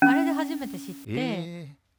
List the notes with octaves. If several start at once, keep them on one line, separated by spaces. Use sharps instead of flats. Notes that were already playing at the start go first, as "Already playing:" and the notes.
C#4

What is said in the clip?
あれで初めて知って、え